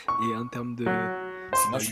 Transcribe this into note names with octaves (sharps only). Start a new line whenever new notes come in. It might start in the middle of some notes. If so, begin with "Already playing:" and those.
C#6
F#3
C5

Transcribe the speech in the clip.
Et en termes de, sinon, je...